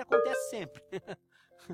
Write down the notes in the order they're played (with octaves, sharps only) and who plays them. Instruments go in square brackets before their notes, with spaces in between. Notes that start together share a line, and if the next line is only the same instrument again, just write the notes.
[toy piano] A4 D5 [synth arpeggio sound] A#4
[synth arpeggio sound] C5